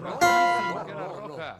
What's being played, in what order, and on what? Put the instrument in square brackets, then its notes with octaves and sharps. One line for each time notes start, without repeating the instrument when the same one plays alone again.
[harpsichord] F4 [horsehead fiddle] F5 B5